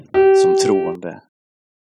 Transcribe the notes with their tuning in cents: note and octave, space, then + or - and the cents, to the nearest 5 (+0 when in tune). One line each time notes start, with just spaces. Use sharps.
G4 -25